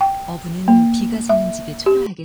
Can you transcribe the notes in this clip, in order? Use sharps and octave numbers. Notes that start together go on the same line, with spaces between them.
G5
A#3
E5
G4